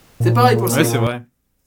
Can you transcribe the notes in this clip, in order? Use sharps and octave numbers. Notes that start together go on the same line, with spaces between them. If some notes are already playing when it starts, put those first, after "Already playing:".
A#2